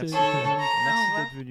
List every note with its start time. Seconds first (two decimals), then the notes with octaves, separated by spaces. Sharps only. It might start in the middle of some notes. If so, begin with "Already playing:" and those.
0.13 A4 C#5
0.59 A#5